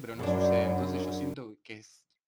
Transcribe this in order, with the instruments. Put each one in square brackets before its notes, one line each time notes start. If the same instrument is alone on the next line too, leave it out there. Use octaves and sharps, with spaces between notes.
[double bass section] F#2 [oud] C#3 D4